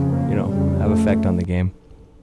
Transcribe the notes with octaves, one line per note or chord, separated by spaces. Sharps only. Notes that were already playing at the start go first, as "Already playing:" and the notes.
Already playing: F2 C#3
A#3
F2 C#3 G3
A3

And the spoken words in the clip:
you know, have effect on the game.